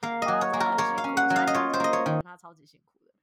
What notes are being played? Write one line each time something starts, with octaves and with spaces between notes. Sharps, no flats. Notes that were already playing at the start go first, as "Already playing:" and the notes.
A#3 F5
D#5
F#3
C#5
A#3
A#4
A#3 C#5
F5
C#4
F#5
F#3
F5
D#5
F4 C#5
C5
A#3 D#5
C#5
D#3